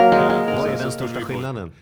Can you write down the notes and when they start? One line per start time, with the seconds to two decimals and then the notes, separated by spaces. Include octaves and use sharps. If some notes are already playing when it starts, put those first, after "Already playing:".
Already playing: F#3 A#3 A#4
0.12 G#3
0.30 G#3
0.48 A#4